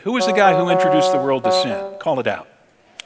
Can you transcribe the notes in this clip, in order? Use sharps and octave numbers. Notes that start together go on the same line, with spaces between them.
F#3
F#3
F#3
F#3
G3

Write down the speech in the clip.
Who was the guy who introduced the world to sin? Call it out.